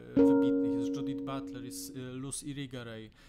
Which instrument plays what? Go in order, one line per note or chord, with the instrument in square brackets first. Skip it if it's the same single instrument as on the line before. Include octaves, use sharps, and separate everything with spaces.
[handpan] C#4 A#4